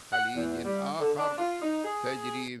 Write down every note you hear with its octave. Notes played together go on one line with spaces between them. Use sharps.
F#5
E2
G3
D3
D4
F4
D#4
G#4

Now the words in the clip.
خليج آخر تجري